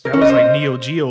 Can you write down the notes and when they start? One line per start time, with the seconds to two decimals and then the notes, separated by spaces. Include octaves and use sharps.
0.05 A#4
0.13 C#4
0.21 D#5
0.30 C5